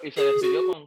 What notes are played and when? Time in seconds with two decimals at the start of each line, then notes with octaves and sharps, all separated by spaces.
0.17 G#4
0.42 F#4